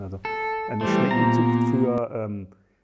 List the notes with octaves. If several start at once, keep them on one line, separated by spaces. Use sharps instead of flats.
A4
E3 G3 A3 C5
A#2 A#3 B3 A#5